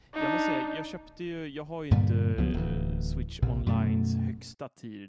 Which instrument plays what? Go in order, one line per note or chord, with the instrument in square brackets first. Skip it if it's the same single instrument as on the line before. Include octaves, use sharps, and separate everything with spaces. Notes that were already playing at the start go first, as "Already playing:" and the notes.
[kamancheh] D4 D#4
[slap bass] G2 A#2 D3 G3
C#2 F3 F#3 B3
D1 D2 E3
A#1 C3
F#2 B2 A3